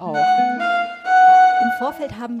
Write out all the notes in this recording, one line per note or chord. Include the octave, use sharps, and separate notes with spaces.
F#5
F5
F#5